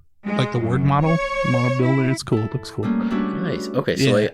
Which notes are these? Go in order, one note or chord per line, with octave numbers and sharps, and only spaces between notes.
G#3
F#2
C#5
E4
E4 A4
G3 A3 A#3 C#4
G3 C#4 D4 E4 F#4 B4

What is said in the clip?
like the word model model builder. It's cool. It looks cool. Nice. Okay, so Yeah.